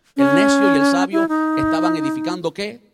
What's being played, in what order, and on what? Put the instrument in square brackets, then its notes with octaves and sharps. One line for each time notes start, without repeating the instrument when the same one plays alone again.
[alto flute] C#4
E4
D#4